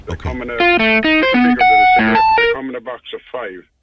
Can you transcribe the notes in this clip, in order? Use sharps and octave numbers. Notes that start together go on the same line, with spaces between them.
F4
A3
D#4
C5
B3
F#5
A2
A5
A#4